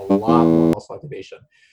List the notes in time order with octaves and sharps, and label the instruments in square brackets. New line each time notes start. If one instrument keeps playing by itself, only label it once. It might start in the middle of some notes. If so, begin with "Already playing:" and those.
[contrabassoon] G2
E2